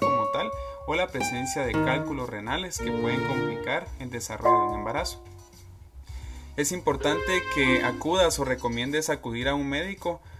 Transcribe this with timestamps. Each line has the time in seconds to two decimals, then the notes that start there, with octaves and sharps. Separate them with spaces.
0.02 C#5
1.20 G5
1.74 D#3
2.79 A#2 D3 A#4
4.45 F4 D5 D#5 F#5 C6
7.00 G4 G#4 C5
7.62 C4 D4 F4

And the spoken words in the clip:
Como tal, o la presencia de cálculos renales que pueden complicar el desarrollo de un embarazo. Es importante que acudas o recomiendes acudir a un médico